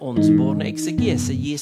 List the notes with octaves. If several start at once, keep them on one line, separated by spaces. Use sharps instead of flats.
G#2 E3 D#4
F1 G2 B3